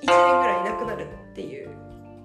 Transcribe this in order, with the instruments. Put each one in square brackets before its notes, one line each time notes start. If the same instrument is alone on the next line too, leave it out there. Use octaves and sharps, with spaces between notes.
[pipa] F3